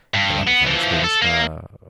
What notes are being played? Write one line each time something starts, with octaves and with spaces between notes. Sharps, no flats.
G2
B3
E3 F3
A4
A#3